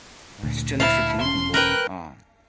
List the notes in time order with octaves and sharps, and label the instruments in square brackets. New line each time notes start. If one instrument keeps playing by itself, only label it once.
[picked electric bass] D2 A#2
[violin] E4 [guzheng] F5 A5
[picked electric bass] E1 C#4 [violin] C6
[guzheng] A#4 B4 G5 [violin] F#6